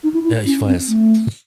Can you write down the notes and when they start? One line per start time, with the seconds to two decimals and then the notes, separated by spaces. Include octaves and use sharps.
0.03 D#4
0.14 E4
0.24 E4
0.46 C#4
0.67 C4
0.88 A3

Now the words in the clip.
Ja, ich weiß.